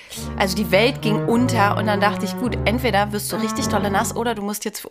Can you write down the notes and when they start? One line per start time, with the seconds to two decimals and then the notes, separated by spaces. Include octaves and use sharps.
0.16 D2 C3 A#3
0.73 D3
1.02 D#3
1.30 A1 A2 F#3
2.44 D2 C3
3.30 A3
3.59 G1 F#2